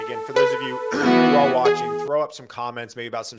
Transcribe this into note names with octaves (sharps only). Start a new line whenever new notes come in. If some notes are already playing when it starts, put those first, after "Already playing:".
Already playing: A4
B4
E3 B3 F#4
G#4